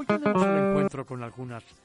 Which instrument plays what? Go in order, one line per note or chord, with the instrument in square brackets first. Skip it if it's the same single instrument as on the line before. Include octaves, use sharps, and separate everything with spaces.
[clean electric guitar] G#3
G#3
F#3
G3